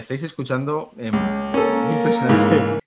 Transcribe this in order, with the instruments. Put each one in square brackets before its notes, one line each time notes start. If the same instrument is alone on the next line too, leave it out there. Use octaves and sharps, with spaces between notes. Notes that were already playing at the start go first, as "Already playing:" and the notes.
[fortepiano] C#2
[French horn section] A#3 A#4 [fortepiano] C#4 A4
[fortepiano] G#2 C#3 E3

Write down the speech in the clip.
estáis escuchando, em, es impresionante